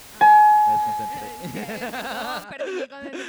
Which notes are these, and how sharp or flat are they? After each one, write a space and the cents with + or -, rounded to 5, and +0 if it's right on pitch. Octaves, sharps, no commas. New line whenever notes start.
G#5 +30